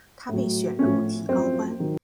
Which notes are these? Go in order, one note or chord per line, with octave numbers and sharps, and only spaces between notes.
A2 F#3
A2 F3 C#4
F#2 F3 C4
D#3 F#3